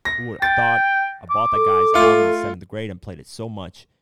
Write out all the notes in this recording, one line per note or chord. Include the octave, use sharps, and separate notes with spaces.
A#6
G5 A6
D6
A4
A3 F4